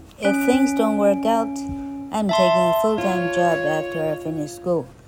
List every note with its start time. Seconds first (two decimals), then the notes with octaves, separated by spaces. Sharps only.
0.23 C#4 D7
2.29 E5 A5 C6
2.98 F4 C#5